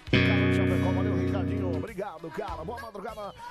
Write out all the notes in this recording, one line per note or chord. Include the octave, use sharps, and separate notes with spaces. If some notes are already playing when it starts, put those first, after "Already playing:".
F#2 B2